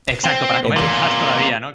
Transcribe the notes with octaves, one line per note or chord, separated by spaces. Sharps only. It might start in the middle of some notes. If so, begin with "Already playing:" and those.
C4
C3 A#3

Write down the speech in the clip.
Exacto, para comer más todavía, ¿no?